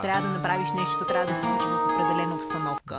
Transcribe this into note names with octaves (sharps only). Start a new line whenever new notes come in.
D3
A#4
D#5
C4
E3
A#3
D#4
G#4
C#5
G#4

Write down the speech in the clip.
трябва да направиш нещо, то трябва да се случи в определена обстановка.